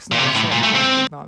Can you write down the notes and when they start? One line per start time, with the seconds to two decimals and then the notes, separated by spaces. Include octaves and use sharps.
0.12 A#2
0.18 C3
0.35 A2
0.52 A#2
0.63 A3
0.75 C4